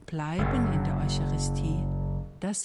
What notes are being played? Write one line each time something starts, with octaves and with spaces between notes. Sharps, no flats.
F#1 F#2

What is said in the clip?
Bleiben in der Eucharistie, das